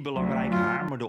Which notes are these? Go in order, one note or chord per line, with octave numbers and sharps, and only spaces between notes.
D2 F#3
F4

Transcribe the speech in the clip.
belangrijk. Hamerde